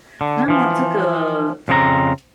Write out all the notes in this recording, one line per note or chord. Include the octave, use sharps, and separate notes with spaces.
D3
E3 F3
F2 C#3 C4 A4 A#5